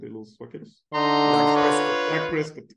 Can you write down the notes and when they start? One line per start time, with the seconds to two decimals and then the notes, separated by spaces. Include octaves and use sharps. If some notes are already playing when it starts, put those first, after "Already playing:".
0.94 D3 D#4 A#5 C6
1.55 F4 B4 C#5